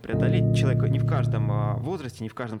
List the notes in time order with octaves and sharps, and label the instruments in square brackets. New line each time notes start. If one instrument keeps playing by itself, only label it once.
[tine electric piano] B1 F#2 A#2 D3 D#5